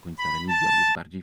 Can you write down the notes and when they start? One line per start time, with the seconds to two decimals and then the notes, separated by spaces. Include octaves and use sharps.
0.19 B5
0.49 A5